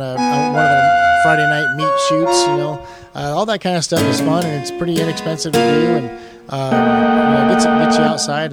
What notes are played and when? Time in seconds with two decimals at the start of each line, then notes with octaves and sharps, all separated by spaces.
0.16 B3 G#5
0.56 F5 F#6
1.80 C#5 C#6
2.25 F4 A#5
3.96 B2 A3 B3 C#4 D#4
4.18 C#3
4.42 F4
4.96 G#3 B3
5.53 A#3 B3 F4 F5
6.72 A3 A#3 D#5 F#5 G5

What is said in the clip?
a, one of their Friday night meet shoots. You know, uh, all that kind of stuff is fun and it's pretty inexpensive to do, and um, you know gets gets you outside